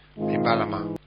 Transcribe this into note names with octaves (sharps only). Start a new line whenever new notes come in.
G#2 D#3 G#3 C4 F4
G#2 E3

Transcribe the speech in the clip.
明白了吗？